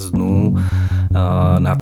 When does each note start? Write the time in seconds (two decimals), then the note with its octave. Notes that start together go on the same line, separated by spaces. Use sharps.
0.13 F#2 F#3 A#3
0.34 C#3
0.52 F#2
0.72 F#2
0.91 F#2
1.10 F#2
1.30 C#3
1.43 D#3
1.49 C#3 F3
1.60 F#3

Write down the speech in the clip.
dnů na